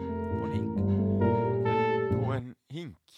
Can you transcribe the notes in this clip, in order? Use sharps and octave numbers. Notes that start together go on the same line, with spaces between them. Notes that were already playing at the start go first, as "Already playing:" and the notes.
Already playing: F1 F2 A#4
A3
A1
A1
G1
A3
A#2 A#4
G4
A2 A4
G4
A#1